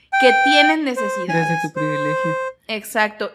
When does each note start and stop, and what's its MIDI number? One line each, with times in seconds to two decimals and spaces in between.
0.13 0.71 79
0.97 1.23 72
1.29 1.65 80
1.76 2.48 72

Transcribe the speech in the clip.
que tienen necesidades. Desde tu privilegio. Exacto.